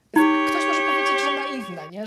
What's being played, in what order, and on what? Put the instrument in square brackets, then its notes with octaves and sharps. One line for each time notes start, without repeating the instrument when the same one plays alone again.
[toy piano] D#4 [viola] G4 C#5